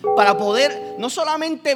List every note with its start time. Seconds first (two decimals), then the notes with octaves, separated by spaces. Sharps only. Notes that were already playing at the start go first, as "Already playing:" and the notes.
0.04 G#4 B4 G5